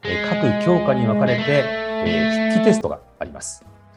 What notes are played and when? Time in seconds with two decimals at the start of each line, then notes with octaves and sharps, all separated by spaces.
0.05 G#3
1.28 G#3
1.38 A3
2.06 A3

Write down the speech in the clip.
各教科に分かれて、え筆記テストがあります。